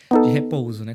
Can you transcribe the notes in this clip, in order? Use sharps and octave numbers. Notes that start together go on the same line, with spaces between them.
B3 D#4 A4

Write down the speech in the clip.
de repouso, né?